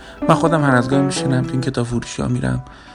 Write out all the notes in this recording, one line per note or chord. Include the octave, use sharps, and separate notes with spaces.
D4
D4
C4
F#3
E3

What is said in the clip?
من خودم هر از گاهی میشینم تو این کتاب فروشی ها میرم.